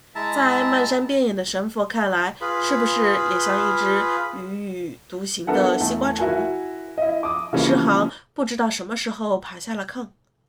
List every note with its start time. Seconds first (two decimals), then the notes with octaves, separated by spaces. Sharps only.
0.16 G#3 E4 E5 A5 A#5
2.41 F4 G#4 B4 B5
5.47 B3 D4 A4 A#4 E5 F#5
5.80 E2 A3
6.19 E4 F#4 A#4 G#5
6.98 E4 D#5
7.23 D6 D#6
7.53 C#3 E3 F3 G3 A#3 C#4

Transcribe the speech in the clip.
在漫山遍野的神佛看来，是不是也像一只踽踽独行的西瓜虫？诗航不知道什么时候爬下了炕，